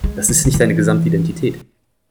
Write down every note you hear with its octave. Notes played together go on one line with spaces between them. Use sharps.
G#3
E3
D#3
E3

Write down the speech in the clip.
das ist nicht deine Gesamtidentität.